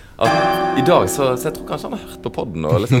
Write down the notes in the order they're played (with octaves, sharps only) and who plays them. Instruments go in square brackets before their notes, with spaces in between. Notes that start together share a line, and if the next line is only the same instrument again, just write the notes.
[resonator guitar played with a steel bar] F2 E3 F#3 D5 G5